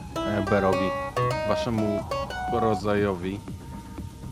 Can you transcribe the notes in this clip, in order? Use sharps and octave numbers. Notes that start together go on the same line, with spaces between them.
E4
G4
C#4
B2
D#4
E4
C#4
F#5